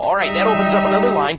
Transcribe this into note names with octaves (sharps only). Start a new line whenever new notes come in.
G3 D#4 E5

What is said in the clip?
All right, that opens up another line.